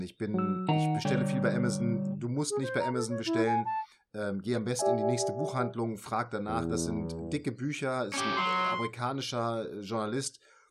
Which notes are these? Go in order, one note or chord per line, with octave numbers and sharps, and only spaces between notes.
F#3 E6
D#3 D#4 F#5 A#5
D3 G3 C#5 G5
G#4
C5
A#5
A4
C#5
E4
G#5
A5
G4 D5 E5 G#5
E2
C#4 G4
F#3 C6